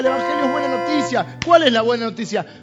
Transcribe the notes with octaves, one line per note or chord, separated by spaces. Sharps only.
F4 C5 B5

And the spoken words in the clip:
El Evangelio es buena noticia. ¿Cuál es la buena noticia?